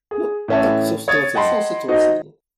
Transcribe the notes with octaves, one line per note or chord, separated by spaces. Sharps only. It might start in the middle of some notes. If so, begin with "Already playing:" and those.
G#4
A2 E3 C#4 E5 A5
C#5 D#6 G#6 A6
D#5 F#5 G5 A5 B5 C6
D#4 F#4 C5 D#5